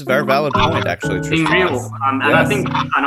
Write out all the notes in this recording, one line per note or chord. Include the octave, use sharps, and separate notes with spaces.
G#3 F4
F#2 A2 G4 D#5 E6 F6
C#2 D#3 C#4 A4 F#6
F4 D#5 E5 A5 C6
A2
F#2 C3 D#3 B3 C#4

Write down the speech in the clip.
a very valid point, actually. Tristan. Being real, um, and yes. I think, and